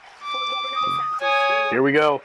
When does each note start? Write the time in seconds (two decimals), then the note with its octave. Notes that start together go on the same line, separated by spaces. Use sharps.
0.23 D6
0.76 D#6
1.21 C#5 G#5 D#6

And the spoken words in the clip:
for Governor DeSantis? Here we go.